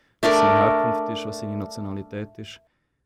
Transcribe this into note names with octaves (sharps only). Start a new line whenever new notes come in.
A3 D4 A#4 D5